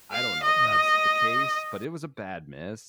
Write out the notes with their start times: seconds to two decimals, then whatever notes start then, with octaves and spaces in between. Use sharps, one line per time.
0.12 F5
0.42 D#5